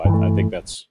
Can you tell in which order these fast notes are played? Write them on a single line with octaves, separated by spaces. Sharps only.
G2 E3 A3